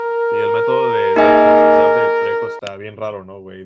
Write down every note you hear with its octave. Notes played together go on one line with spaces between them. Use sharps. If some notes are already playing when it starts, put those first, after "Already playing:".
Already playing: A#4
A#3 D#4 G#4 D#5 G#5